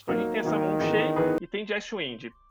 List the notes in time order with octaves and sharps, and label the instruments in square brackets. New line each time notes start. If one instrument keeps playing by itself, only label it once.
[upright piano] F#3 A#3 D#4 A#4
[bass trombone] D#3 [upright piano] F#3 A#3 D#4 A#4
[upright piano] E3 B3 D#4 G#4 B4
E3 B3 D#4 G#4 B4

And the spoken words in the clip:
Então a gente tem essa Moonshade e tem de Icewind.